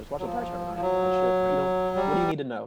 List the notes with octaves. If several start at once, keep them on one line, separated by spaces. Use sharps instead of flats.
F#3
F3
F3
F#3
G3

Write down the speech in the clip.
Just watch the Dark Tournament arc. That shit. Right. You don't. What do you need to know?